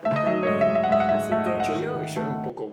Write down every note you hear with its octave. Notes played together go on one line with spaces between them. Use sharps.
A3 E5
D#5
F#3 E5
C#5
G#2 D#5
E5
G#2
E5
F#5
G#2 E5
F#5
G#2 E5
A3 E5
D#5
A3
F#5
D#3
D#3
A3